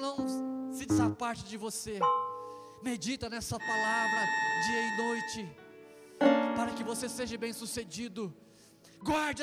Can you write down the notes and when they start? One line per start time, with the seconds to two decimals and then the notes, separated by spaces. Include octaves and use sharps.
0.18 C4
0.90 G#2
2.01 B4 G#5 C6 E6
3.64 A5 A#6
6.21 A#3 C#4 D4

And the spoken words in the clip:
não se desaparte de você medita nessa palavra dia e noite, para que você seja bem sucedido. Guarde